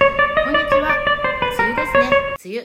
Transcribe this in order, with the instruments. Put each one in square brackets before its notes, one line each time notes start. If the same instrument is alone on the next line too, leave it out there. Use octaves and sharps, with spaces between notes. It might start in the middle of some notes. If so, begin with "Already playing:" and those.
[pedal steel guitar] C#5
D5
D#5
D5
C#5
D5
D5
C5
B4
A#4
C5
C#5
C#5